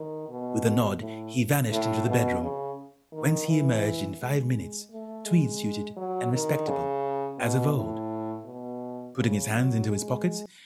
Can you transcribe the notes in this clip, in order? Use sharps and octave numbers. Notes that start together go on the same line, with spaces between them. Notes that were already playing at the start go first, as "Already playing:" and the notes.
Already playing: D#3
B2
A2
A2
B2
C#3
D#3
E3
G#3
A3
G#3
F#3
D#3
C#3
B2
A2
B2
C#3
F#3
G#3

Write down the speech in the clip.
With a nod, he vanished into the bedroom, whence he emerged in five minutes, tweed suited and respectable, as of old. Putting his hands into his pockets,